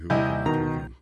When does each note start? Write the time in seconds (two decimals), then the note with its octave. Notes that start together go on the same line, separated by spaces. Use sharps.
0.10 C2 E4 D#5 G#5 G6
0.46 B2 D#3 A#5